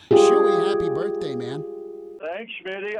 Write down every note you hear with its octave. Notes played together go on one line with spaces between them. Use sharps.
F4 G4 G#4